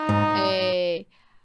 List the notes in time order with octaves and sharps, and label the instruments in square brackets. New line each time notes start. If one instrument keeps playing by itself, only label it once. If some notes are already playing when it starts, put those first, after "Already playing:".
Already playing: [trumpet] D#4
[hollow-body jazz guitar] G#2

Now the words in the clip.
é,